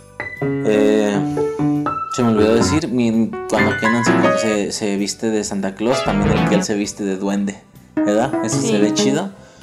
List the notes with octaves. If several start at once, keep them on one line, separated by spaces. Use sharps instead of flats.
B6
C#3
C#4
D3
A4
D3
E6
G2
F#2
F#4
G#1 G2 C3 A6 C7
F#6
B5 C6 G#6 B6
A#2 F3 F#3 C4 E4
C#5 D#5 D#6
G#4 D5 E5 F5
G#1 A#3
C2 F#2 B2 D3 D#3
E3 F3 A3 B3 C#4
F#3
D#4
E4
C#3
D#4
G#3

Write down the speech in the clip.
Eh, se me olvidó decir, cuando Kenan se, se, se viste de Santa Claus, también el que él se viste de duende, ¿verdad? Eso Sí. se ve chido.